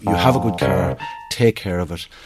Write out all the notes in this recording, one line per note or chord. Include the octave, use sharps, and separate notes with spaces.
F2
C2 C#4 A#4 G#5
A5 A#5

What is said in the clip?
you have a good car, take care of it.